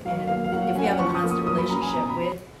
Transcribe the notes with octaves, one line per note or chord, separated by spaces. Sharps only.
F#3 F5
A#3 F5
F5
F#3 F#5
F#5
C#4 G#5
F#5
F3 C#6
D#6
A#3
D#6
F#3 D#6
B5
C#4 A#5
G#5
B2 A#5
B5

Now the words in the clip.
And if we have a constant relationship with,